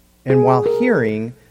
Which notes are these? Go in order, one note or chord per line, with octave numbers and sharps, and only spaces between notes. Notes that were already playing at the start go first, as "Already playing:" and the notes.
G#4
A#4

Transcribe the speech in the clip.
and while hearing,